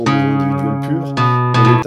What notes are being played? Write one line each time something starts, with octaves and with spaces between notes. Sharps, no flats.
C#3
B2
B2
A2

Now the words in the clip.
en maison individuelle pure, on est